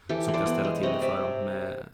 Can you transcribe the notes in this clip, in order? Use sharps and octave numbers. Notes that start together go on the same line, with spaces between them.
E3 G4 A4
E3
C5 D5
B3
G#3
C3 C#5 D#5
C3 D5 E5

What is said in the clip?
som kan ställa till det för dem med